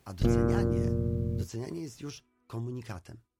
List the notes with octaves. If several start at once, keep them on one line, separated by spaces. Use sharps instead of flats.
F1 A#2